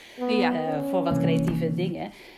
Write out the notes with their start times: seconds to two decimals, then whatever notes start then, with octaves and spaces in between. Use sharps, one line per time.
0.19 B3
0.65 C#4
1.11 C3 E3 A#3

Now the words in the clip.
Ja. Uh, voor wat creatieve dingen.